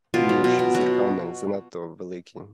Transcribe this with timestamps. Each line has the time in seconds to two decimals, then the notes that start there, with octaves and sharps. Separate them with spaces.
0.14 B2 F4
0.29 F#3
0.44 B2
0.59 B2
0.75 F#3 F#4